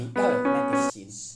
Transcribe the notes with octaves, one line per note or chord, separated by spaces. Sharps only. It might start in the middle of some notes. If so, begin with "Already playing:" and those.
B3
C#4
C#4